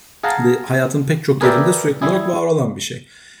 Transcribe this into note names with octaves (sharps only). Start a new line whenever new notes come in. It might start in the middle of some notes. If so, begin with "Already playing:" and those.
G#4 F5 F#5 A5 A#5
G#4 A#4 B4 D5 E5 G5
G3 E4 G#4